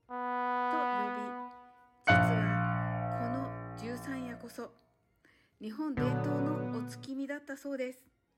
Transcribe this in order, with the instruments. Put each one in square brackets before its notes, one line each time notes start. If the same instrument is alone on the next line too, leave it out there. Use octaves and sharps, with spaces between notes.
[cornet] B3
[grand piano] A#1 F5 F#6 C#7
[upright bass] A#2 [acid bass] D3 [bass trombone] F#3 [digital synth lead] B3